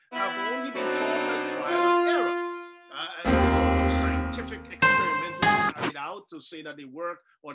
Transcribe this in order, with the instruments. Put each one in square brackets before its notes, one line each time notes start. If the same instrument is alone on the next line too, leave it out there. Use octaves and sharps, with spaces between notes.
[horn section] B3 E4
B2 F#3 C4 D4 D#4 A4
F4
[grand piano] F1 D#2 A#3 C4
[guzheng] C5
G#4